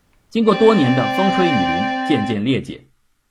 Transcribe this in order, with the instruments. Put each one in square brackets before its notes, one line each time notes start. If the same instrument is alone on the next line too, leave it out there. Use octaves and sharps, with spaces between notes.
[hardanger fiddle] C4 D5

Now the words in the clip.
经过多年的风吹雨淋，渐渐裂解。